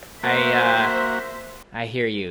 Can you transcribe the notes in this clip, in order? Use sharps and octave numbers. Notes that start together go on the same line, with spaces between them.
A#3 F#4 C5 E5